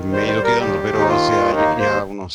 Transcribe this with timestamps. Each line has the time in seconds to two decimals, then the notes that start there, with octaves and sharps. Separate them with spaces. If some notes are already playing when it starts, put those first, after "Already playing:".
Already playing: D#3
0.13 G3 C5
0.28 C5
0.36 G3
0.44 A#4
0.60 D#2 G4
0.84 D#2
0.99 D#4
1.08 D#3 F4
1.32 D#2
1.55 A#3 D#4
1.80 D#2 C5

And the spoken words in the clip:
me he ido quedando, pero hace ya unos